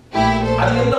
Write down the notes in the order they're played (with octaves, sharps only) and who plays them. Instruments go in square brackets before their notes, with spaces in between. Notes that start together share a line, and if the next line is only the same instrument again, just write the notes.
[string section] A#1 A#2 A3 E4 G4
A4 C5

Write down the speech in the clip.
அது என்ன?